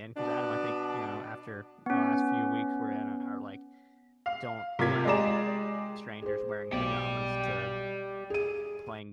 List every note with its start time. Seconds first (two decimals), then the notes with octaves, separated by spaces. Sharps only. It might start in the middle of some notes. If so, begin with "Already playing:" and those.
0.17 B2 D4
1.86 B3 C#4
4.26 F5
4.79 C3 F4 A#4 G#6 B6
5.05 G#3 G4 G#4 D5 A#5 E7
6.22 G#4 C5
6.72 B1 G4 D5
8.30 G#4 D#7